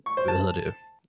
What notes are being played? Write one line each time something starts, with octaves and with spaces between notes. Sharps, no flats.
C#6
C5
A5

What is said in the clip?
hvad hedder det,